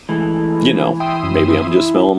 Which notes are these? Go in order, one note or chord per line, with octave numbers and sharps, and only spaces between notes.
E3 G#3 A3
E5 G5 C6 D#6
F#2
E4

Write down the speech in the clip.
you know, maybe I'm just smelling